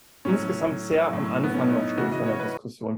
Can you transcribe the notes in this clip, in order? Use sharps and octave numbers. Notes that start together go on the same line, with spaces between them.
A2 F#3 C#4
A2 F#3
B3
C#4
D#4
D#4
C#3 E3 F#4
D#5
C#5
B4